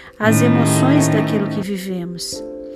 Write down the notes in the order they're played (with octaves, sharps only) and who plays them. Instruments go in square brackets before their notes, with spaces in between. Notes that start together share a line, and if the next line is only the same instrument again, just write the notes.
[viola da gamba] A2 D#3 C#4